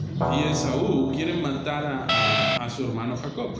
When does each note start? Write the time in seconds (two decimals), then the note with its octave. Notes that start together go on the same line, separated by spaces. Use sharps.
0.21 E2 B2 D#3
2.09 C#2 E5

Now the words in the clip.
y Esaú quiere matar a, su hermano Jacob.